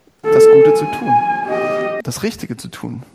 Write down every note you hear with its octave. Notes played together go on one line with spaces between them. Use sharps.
A4
G#5
G4 D#5